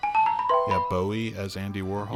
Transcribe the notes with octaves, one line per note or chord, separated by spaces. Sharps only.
G#5
A5
A#5
B5
B4 E5 G5 C6
B5